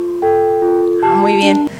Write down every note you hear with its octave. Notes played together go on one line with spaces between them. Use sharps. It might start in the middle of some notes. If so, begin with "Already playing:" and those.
Already playing: F4
A4 G5
F4
G4 A5
D4